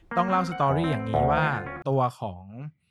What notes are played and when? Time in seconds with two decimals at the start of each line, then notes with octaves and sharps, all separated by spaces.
0.11 A#3
0.30 C4
0.52 F#5
0.70 E2
0.84 C4
1.14 D2
1.43 F4
1.66 C#4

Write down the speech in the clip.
ต้องเล่า story อย่างนี้ว่า ตัวของ